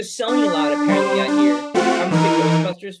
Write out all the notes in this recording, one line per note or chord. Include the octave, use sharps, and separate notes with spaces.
D4
G3 C5
D4
A3 C4 F4 F#4 F#5
E3 D#4 A#4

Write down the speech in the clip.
Sony lot, apparently. I hear because I'm a big Ghostbusters